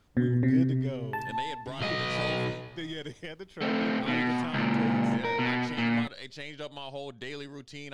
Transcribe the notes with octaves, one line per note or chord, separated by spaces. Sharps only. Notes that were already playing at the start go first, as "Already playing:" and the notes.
B2
C3
A5
B1 D#5
A3 C4
B2
C#2 A#2
A#4
B2
A#2